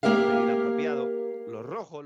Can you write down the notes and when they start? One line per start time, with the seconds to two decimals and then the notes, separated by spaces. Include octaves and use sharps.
0.03 A#3 G4 A#4 E5 F5